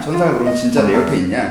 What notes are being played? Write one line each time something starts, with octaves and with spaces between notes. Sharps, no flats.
F4
D#5
G#2
E2